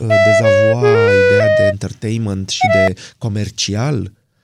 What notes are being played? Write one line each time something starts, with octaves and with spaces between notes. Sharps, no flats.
E5
C#5
G#4
A#4
B4
E5
D#5
F#5
E5